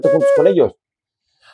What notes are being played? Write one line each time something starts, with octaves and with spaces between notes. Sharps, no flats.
C#5
C#5
B4